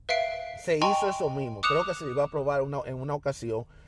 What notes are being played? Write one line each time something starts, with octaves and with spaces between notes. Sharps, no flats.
B4 E5 F5 C7 D7
D#5 G5 G#5 A#5 C6 C#6
D6 D#6 F#6 C#7 E7 F7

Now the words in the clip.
Se hizo eso mismo. Creo que se llegó a aprobar en una ocasión